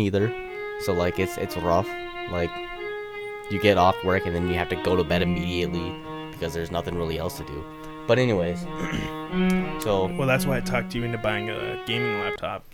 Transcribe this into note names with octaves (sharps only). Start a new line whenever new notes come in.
F#4
G#4
F4
D#4
F4
G#4
G#4
G#4
A#4
G#4
F#4
D#4
F3
D#3
D#3
C#3
D#3
F3
D#3
D#3
F#3
D#3
F3
F#3
F#3
F4
F4
F#4
G#4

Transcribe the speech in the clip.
either. So like it's it's rough. Like you get off work and then you have to go to bed immediately because there's nothing really else to do. But anyways, so Well, that's why I talked you into buying a gaming laptop.